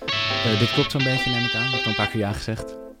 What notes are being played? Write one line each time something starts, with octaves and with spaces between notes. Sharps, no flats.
C#5 E5
G4